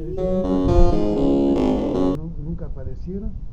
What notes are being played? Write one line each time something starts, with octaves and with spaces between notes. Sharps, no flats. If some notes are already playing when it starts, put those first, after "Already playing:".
F#3
F#2
F3
G#2
C#2
G#1
E1
F#2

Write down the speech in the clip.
En segundo lugar eran 20 mil pesos que no, nunca aparecieron.